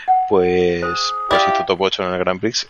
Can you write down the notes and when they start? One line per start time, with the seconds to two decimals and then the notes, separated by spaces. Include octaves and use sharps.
0.08 F#5
0.83 G#4 C5
1.31 E4 G4 D5 F5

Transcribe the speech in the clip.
pues, pues hizo top 8 en el Grand Prix.